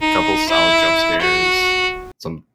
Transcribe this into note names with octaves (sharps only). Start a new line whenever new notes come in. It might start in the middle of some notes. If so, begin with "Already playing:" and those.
Already playing: D#4
E4
F#4